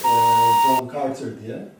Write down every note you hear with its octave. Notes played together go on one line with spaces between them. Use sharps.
A#5